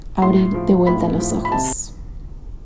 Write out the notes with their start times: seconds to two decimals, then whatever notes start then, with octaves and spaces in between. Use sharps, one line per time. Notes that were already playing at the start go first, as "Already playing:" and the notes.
0.22 A2 C6
0.54 F3
0.87 A2 B5
1.19 F3
1.45 B5
1.52 C3 A5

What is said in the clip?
abrir de vuelta los ojos.